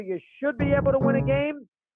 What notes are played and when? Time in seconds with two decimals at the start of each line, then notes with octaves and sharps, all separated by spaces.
0.59 F1 A#1 D#2
1.01 C#3 F#3 A3 A#3
1.18 B1 C#3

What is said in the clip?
You should be able to win a game.